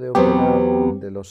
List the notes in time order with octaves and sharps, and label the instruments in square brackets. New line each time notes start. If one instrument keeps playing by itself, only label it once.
[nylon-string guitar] E2 F#3 B3 [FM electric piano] C4 G4